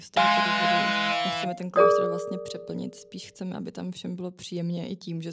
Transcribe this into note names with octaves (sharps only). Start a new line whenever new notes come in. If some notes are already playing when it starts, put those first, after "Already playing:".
E3 G#3 F5 G#5 C6
G#4 A#4 D5 D#6